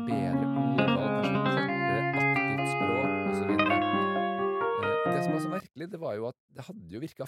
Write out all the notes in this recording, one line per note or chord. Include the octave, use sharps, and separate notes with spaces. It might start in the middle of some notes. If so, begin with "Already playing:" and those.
Already playing: A#3
C#3
C#4
C#3
G#3 C4
A#3
G#3 C4
C#3 G3
G#3
G3 C4
C#4
C#3 F4
C#3
C#3 G#4
C#3 G4
F4 G#4
G2
G2
G3
G#2
D#5
C5
F4 C#5
C#5
G3
F4
G4
A#4
A#4 D#5
F3
D#3